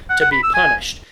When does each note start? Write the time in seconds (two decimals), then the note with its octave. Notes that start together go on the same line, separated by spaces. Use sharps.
0.10 F#5
0.21 F#5
0.32 B5
0.43 E6
0.54 G#5